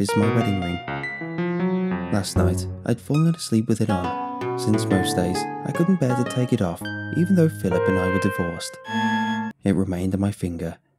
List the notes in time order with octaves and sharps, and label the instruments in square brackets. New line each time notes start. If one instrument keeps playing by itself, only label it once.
[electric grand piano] A#4
B2
F5
F5
C#2
B6
E3
F3
F#3
F2
[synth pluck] F#2
D#6
[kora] C#4
B3
B2
A2
D3
G#4
C#5
C#4
D#5
[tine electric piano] G#2 G6
[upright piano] A#4 [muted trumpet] C5
[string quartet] A2 A3 A#3 A5 G#6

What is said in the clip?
is my wedding ring. Last night, I'd fallen asleep with it on, since most days I couldn't bear to take it off, even though Philip and I were divorced. It remained on my finger,